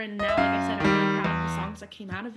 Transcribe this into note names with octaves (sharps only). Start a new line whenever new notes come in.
D#5
E5
F#2 F5
D#3 G3
E2